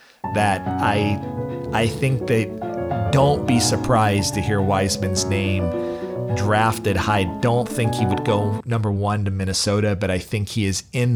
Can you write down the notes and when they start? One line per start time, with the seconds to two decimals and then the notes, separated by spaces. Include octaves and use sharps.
0.24 F#2 A5
0.38 F#2
0.52 C#4 G#5
0.66 F#2 F#5
0.80 D4 G#5
0.95 C#3
1.08 A2
1.22 B3
1.37 C#3 B4
1.51 F3
1.65 D2
1.79 D2
1.93 G#2
2.08 G#2 B4
2.21 F#3 C#5
2.35 F#3
2.49 A3
2.62 F3 F5
2.69 D5
2.77 F2 C#5
2.91 F2 F5
3.06 D2 D5
3.19 F#3 B4
3.34 G#2 D5
3.48 G#2 F5
3.55 F#5
3.62 B2 G#5
3.76 C#4
3.90 A2
4.04 D4
4.18 C#3 A5
4.32 C#2 G#5
4.46 C#3 F#5
4.61 C#3 F#5
4.75 G#3 C#5
4.84 B4
4.89 G#3 C#5
5.02 F#3 C#5
5.17 F#2
5.30 F3
5.45 D4
5.59 B3 D5
5.74 F3
5.87 B3
6.02 F#3
6.09 C#5
6.15 B2 D5
6.30 B3 G#5
6.43 F3 G#5
6.58 F3
6.72 A2
6.86 A2
7.00 C#4
7.14 C#4 A5
7.28 G#3 A5
7.42 G#3
7.57 A3
7.70 D4
7.84 B2 G#5
7.98 B2 F#5
8.12 D3 A5
8.27 B3 A5
8.40 A3